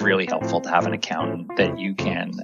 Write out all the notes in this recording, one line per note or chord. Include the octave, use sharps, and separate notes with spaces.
A2 F3 A3
B3
A2 F3 A3 C4
A2 F3 A3
A2 F3 A3 C#4
F4
F2 C#3 F3 A3 E4
F2 C#3 F3 A3 F4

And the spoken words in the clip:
really helpful to have an accountant that you can